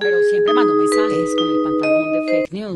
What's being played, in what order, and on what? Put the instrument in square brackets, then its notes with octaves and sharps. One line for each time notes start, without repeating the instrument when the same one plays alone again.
[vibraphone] G#4
D#4
B4
D#4
D#5
C5